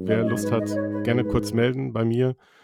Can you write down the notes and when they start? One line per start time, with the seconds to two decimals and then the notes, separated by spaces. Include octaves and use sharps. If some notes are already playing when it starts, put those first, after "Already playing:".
Already playing: F#2
0.09 D#5
0.25 G#2 C#5
0.42 B4
0.58 D#5
0.70 B4
0.74 C#5
0.92 B4
1.08 B4
1.24 G#2 B4
1.40 B4